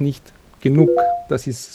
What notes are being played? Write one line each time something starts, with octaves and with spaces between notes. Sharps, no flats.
F4
B4
F5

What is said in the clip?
nicht genug. Das ist